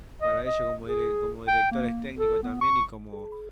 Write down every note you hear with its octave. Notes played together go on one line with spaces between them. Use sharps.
D#5
D#5
G#4
G5
A#3
A4
B3
C#6